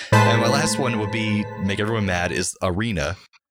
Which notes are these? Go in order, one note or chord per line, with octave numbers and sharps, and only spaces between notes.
A2 G#3 B4 C5 A5 B6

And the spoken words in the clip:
And my last one would be make everyone mad is Arena